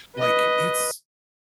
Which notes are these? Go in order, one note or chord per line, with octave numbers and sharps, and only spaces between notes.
B4 D#5